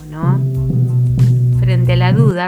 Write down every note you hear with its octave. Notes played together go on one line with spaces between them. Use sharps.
C3
B2
B2
C#3